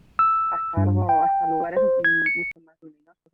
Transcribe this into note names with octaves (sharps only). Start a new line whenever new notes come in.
E6
G2
G5
C5
G#6
C#7